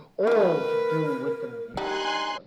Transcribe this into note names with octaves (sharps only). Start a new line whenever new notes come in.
D#3 A3 A#4 B4
G3 D4 D#4 G#5 C6 F#6